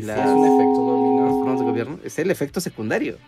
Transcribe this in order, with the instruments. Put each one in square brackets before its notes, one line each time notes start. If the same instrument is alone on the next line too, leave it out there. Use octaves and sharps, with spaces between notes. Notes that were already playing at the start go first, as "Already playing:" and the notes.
[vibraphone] C4 G#4 F#5 G5 A#5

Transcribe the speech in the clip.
sí, las, es un efecto dominó. los de gobierno es el efecto secundario.